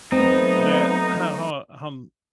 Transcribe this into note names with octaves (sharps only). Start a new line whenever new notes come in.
F#3 A3 B3 C4 D#4